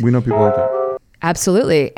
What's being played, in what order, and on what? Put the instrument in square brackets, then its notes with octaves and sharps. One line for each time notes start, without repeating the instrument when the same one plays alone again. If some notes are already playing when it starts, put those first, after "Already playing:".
[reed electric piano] G#4 A#5 [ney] E5
[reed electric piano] C5 F#5
[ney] G4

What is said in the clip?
We know people like that. Absolutely.